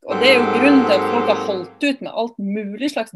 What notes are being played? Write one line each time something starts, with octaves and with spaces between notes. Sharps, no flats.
G#2 F#3 A#3 C4 G4 A4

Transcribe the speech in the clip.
Og Det er jo grunnen til at folk har holdt ut med alt mulig slags